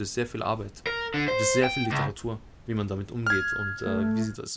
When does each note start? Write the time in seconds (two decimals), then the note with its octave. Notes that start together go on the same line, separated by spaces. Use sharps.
0.87 A#4
1.14 D3
1.28 C5
1.64 G5
1.92 C#2
3.27 F6 G#6
3.86 A3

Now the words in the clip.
es sehr viel Arbeit, gibt es sehr viel Literatur, wie man damit umgeht und äh, wie sie das,